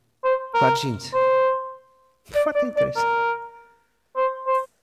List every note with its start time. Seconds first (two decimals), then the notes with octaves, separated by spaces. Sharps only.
0.24 C5
0.54 A#4
1.14 C5
2.35 D5
2.55 D5
2.76 D5
2.96 A#4
4.16 C5
4.47 C5